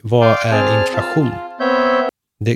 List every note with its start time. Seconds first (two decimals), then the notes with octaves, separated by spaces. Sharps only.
0.21 D5 F5 G5 C6 D6
0.51 C4 G#4 A5 F6
0.93 F4 F5 A5
1.19 F4
1.60 B3 C4 C#5 E5 G6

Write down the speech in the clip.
vad är inflation? Det,